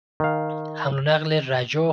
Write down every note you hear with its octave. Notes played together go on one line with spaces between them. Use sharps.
D#3 F5